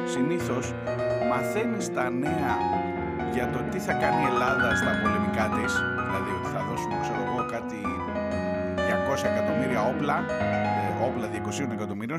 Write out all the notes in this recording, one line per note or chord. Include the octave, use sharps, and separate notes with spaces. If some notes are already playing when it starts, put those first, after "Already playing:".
Already playing: F3 B3
B3
A#2
A#2
B2 D#5
D#5
B2 D#5
F5
A#3
A#3
F3
F3
F#2 F#5
G#5
F#2 A#5
G#5
F3 F5
D#2
A#3 F#5
D3
G#3
B2 F#5
G#5
B3 A#5
D#6
B2 D#6
F6
F#2 F#6
G#6
G#3 G#6
G#6
F#2 D6
F#2
D6
B3 D#6
F6
B2 F#6
B2 D#6
B5
D6
B3
B5
D3 D6
B5
F3
A#5
D3 G#5
F#5
B3 F#5
B5
B3 D#6
B3
F2 D6
B5
G#3
D#5
F#2 D#5
F#2
F#2 D5
F#2
G#3 D#5
D#3
B3
D#3
B3
D#5
G#2 F5
F#5
G#3 G#5
F3
G#2
G#2
F3